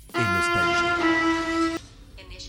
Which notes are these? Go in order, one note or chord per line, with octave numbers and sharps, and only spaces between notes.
F4
E4
E4